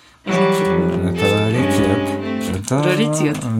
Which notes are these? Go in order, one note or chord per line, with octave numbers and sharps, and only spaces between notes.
E3 F#3 G3
F2
A4
G2 G#3 C#4
A3 C4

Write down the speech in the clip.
Ну, что-то такое. Это раритет. Это Раритет.